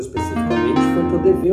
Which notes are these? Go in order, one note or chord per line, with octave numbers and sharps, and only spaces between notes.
F2 D#4
A#3
D#3 F4
D#4
D#3 C4
F2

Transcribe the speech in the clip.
especificamente foi poder ver